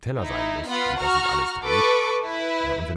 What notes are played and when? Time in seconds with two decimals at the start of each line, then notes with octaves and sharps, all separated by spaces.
0.19 D#4 E4
0.67 B3 F4 F#5 B5
0.98 F#4 A#5 C#6 F6
1.64 A4 B4 C#6 D6
2.20 E4 B4